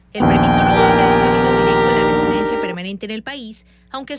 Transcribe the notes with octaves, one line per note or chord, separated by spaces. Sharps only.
A#1 D#2 B3 G5 G#5
G4 A#4
D4 D#4